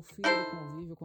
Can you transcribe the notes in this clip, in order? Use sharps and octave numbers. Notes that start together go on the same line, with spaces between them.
D#4 E4 A4 C5